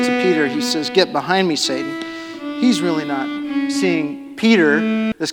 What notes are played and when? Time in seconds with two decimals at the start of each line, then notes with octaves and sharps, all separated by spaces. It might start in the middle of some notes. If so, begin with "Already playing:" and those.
Already playing: B3
0.56 B3
1.64 E4
2.38 D4
3.47 C#4
4.56 A3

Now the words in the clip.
to Peter, he says, Get behind me, Satan, he's really not seeing Peter, this